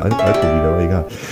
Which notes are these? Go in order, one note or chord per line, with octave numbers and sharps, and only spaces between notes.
C#4
E5
D5
G4
D5